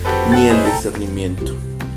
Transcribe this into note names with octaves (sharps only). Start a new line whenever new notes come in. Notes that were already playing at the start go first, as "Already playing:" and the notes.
C4 F#4 G4 A4 B4
A4 F#5 A6
C#4 D#4 E4 G#4 B4 C5
A4 G5 A#5